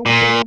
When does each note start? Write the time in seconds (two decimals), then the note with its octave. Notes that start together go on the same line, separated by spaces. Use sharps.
0.06 A#2